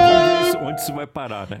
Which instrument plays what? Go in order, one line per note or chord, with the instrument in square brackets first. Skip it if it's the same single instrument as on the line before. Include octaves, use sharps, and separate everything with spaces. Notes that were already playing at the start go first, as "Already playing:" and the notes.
Already playing: [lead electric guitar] F4 [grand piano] F5 F#5
[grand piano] E5